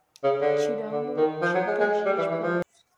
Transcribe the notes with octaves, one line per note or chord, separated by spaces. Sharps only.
C#3
D3
D3
D#3
F3
F#3
G#3
G#3
G3
E3
E3
F3